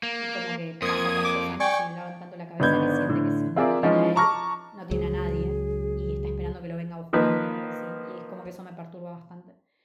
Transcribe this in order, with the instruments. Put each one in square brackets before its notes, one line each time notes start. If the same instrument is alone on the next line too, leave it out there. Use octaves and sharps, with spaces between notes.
[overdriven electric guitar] A#3
[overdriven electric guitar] F2 [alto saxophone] A#3 [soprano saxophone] C5 [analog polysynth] D#6 G#6
[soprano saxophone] D6
[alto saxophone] D5 [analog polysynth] G5 C#6 [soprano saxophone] G#5
[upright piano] G#1 D3 B3 D#4 G6 G#6
A2 D3
C4 F4 G#4 A#4 D5 E5
E3 F3 G#3 C#4 D#4 F4
A5 A#5 C#6 D6 F6 A#6
[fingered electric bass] C#2 F#3 [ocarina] G#4
[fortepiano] D#3 F3 A#3 B4